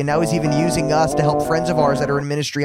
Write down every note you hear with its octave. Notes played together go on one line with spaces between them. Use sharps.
A2 D3
B2 A3 D4
C3 G3
D3 B3 F4
E2 B2
D3 A3 C4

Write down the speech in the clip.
And now he's even using us to help friends of ours that are in ministry